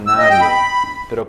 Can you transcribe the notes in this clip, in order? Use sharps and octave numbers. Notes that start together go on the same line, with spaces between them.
E6
D#5
G5
B5